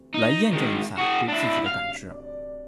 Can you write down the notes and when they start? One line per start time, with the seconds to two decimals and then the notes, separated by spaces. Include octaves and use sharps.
0.14 D#4
0.53 D#3 G#3
0.98 F#4 G#4
1.28 D4 E4
1.66 F5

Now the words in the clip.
来验证一下对自己的感知。